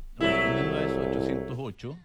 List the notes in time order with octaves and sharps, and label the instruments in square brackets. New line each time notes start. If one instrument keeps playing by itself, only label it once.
[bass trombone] C2 [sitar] F#3 A3 E4